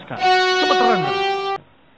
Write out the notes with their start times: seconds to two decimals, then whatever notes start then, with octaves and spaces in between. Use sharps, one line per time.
0.21 F#4
1.03 G4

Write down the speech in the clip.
sekarang coba terangkan